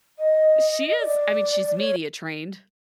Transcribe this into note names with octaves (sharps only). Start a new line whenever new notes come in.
D#5
D5
C#5